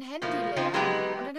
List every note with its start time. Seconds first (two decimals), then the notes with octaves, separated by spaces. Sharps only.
0.22 B2 F3 A3 A#3
0.56 C#3 F3 C4 D#4 F4
0.74 F#3 G#3 B3 D#4 G4 B4